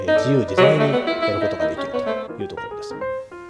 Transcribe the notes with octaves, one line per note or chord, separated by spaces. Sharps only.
D#4
F#3
G#3
A3
B3
E4
E4
D#4
D#4
C#4
B3
A3